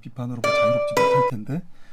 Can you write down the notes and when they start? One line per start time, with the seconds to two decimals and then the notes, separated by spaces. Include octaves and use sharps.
0.44 D5
0.97 B4